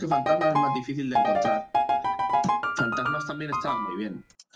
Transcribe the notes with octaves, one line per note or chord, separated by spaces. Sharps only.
F5 G#5
D#5 G5
D#5 G5
G#5 C6
F5 G#5
D#5 G5
D5 F5
D#5 G5
F5 G#5
F5 G#5
G5 B5
G5 B5
B5
F5 G#5
G#5 C6
D6 F6
F6
D#6
D6 F6
C6 D#6
B5 D6